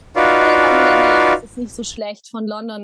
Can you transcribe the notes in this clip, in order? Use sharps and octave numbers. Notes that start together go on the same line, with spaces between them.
D#4 F4 F#4 B4 D5 F5